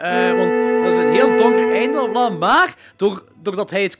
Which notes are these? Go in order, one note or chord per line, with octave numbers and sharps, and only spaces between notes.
B3 A4